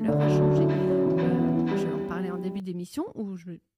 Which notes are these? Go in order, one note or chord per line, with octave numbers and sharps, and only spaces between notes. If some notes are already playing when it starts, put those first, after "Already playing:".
Already playing: A3
D3
F#3
C#4
E4
F#3
C#4
E3
B3
E4
E4
G3